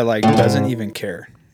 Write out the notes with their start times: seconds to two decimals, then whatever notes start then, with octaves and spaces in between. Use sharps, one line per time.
0.23 A2
0.28 D3
0.33 A2
0.38 G2
0.43 G#2